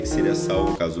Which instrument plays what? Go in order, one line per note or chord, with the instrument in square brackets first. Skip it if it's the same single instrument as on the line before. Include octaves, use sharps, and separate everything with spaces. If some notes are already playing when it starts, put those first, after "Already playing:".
Already playing: [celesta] D#4 G#4 C#5
[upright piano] D#3
F3
[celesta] D#4 A#4 F5 G#5 C#6